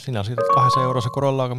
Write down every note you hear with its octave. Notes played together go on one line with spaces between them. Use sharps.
F#4 A#4 C#5 D#6
C#6
C#6
C6